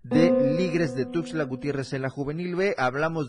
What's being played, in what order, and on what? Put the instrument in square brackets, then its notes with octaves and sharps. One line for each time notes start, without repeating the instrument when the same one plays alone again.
[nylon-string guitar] B3 C4